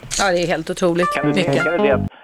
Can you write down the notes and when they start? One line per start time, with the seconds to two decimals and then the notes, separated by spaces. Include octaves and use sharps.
1.03 D5
1.23 D3
1.48 C#3
1.60 F5
1.79 G#3
1.92 G1